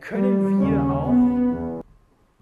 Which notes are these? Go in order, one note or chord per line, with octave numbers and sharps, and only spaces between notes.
G3
D#2 C#3 C#4
B3
E2